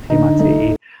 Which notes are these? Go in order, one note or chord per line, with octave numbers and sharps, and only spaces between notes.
D3 D#4
A3 D#4